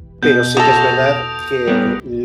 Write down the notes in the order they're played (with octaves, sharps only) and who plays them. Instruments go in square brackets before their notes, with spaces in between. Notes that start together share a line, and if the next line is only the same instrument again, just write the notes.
[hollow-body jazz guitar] B2 [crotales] G6
[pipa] F#4 A4 [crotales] D#6 A#6 F7
[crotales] D7
[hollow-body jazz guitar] G3 B3